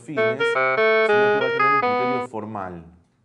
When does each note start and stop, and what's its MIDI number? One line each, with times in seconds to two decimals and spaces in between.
0.17 0.31 57
0.40 0.51 70
0.55 0.76 48
0.77 1.04 57
1.09 1.39 56
1.41 1.55 70
1.60 1.81 68
1.83 2.23 59